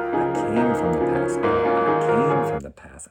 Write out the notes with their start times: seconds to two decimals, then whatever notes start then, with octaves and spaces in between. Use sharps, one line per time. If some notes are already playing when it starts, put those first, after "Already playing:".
Already playing: C#2 F4 A#4
0.13 C#3 F3 D#4 G#4
0.35 A#3 D#4
0.56 C#2 A#3 D#4
0.85 A#3
1.01 C#3 F3
1.15 C#4
1.43 G#2 A#3 D#4
1.65 C#4 F4
1.86 D#3 D#4 G#4
2.08 F4 A#4
2.30 G#2 G#4 C#5